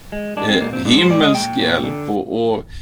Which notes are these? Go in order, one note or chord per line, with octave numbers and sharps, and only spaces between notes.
G#3
G#3 D4
C4
A#2 A#3
C4
G#3 D4
C5
G#3 D5
D#5
A#2 G5
A#2
D3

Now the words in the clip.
eh, himmelsk hjälp och, och,